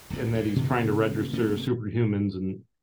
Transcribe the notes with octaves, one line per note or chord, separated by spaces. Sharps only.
D1 D2 A#2 F#3
G2 D3
A#2 C#3 F#3 B3
C3 A3 A#3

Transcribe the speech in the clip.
and that he's trying to register superhumans, and